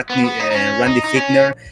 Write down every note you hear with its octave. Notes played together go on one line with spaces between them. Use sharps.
B3
B3
D#4
D#4
C#4
D#4
D#4
C#4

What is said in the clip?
eh, Randy, Fickner,